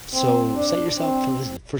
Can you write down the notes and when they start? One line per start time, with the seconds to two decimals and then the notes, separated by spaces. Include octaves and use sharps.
0.13 C4
0.55 D4
0.97 C4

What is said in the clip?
so, set yourself for for